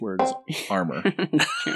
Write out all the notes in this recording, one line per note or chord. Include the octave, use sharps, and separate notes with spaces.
C4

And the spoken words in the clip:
wear it as armor.